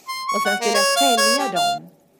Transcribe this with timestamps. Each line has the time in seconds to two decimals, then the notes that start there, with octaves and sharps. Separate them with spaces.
0.08 C6
0.28 C#6
0.45 F#5
0.61 A#3
0.74 C#5
0.96 F5
1.18 C#5
1.38 G4
1.55 F5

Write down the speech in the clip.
och sen skulle jag sälja dem.